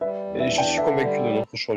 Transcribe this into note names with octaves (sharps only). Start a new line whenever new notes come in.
G3 B4 E5
E2
B4 E5
D4
D5 G5
D3 B4 E5
G3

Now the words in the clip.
et je suis convaincu de notre choix.